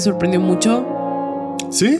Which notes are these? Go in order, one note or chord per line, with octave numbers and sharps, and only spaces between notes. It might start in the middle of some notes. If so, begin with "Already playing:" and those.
Already playing: G#2 F3
A#2 F3 D#4
A#2 F3 C#4
G2 F3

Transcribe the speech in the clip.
sorprendió mucho. sí.